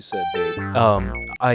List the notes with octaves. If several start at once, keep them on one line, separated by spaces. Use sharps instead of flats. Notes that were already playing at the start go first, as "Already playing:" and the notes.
G5
A4
G2
A#1
C#7